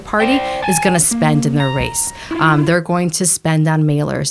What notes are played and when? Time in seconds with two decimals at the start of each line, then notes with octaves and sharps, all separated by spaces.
0.20 C5 D5 G5
0.62 G#5 A5
1.11 A#3
1.60 A#5
2.31 E4 F4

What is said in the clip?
party, is going to spend in their race. Um, um, they're going to spend on mailers.